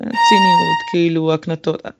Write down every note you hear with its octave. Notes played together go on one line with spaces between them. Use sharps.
A#5